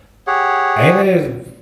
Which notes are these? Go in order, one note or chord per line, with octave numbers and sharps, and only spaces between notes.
G4 G#4 C#5 F#5